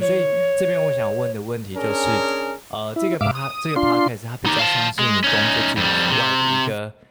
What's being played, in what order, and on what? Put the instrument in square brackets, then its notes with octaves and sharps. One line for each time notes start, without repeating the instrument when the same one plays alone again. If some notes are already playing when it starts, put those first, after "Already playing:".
[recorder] C#5
[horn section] C#4 D4 G#4 A#4
[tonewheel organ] E4
G#2 E5 F5 D6
D#6
D4 F4 C6
[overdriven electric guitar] D#4 G4
F5 A5
G#3
C#4 D#4
F2 G3
C3